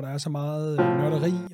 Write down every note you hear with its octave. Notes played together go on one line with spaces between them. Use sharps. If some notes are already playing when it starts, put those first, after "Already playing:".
A2 F3